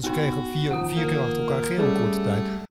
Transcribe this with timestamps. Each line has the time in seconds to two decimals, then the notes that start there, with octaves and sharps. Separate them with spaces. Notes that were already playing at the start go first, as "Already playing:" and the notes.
0.04 B3 D#4 F#4
0.71 D#3 F3 F#5 D#6
0.96 A#3
1.78 G3 A3 C#4 G#4